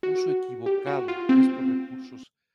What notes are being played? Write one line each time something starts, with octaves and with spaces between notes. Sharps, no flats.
F#4
G4
F#4
F4
C4